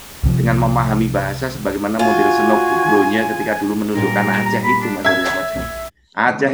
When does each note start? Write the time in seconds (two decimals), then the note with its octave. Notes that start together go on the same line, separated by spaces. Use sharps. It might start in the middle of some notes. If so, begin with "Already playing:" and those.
0.23 C2 C3 F3
1.99 F4 F#4 G#5
3.95 A#2 G3 B3 A#4
4.46 A#5
4.64 B5
4.82 D4
5.05 E5 G#6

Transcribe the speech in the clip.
Dengan memahami bahasa sebagaimana model Seno Gugronya ketika dulu menundukkan Aceh itu Mas. Aceh